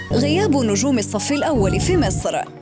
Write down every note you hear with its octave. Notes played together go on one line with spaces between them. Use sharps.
G2 D3
A1 D2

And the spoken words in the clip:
غياب نجوم الصف الأول في مصر